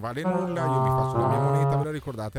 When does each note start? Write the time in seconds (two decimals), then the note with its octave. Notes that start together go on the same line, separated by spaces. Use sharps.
0.24 F#3
0.32 F3
0.50 C3
1.14 A#2
1.22 C3
1.29 C#3